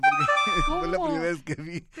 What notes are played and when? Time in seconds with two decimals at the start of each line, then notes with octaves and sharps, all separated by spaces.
0.03 G5
0.12 D#6
0.20 E6
0.28 D5
0.36 D6